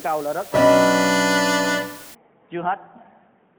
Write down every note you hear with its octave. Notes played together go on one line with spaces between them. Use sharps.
B1 F#3 C#4 D4 B4 D#5 E5